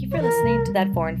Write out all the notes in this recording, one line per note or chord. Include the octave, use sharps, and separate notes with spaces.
C#5
D#5
A#4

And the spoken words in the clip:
you for listening to That Foreign